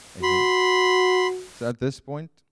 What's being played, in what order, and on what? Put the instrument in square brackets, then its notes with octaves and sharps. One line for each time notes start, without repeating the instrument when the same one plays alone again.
[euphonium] F#4 [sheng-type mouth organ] B5 C6